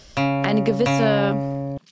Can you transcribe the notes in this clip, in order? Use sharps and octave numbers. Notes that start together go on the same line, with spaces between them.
C#3
C#3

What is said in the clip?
eine gewisse